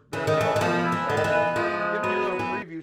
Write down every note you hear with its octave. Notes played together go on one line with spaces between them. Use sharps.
C#3 E3
D#3
E3 A3
E3
B2 F3
E4
E3
D3 B3
D#3
E3
B3
F3 G#3
G#3
F#3 B3
B3
E3